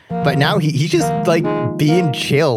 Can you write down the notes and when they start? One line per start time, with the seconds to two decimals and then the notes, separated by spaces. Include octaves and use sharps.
0.11 F3 A#3
0.22 D#3
0.33 C#3
0.44 C#3
0.56 D#3
0.94 D#3
1.00 F3 A#3
1.15 G#3
1.30 A#3
1.40 F4
1.44 G#3 D#4
1.89 A#3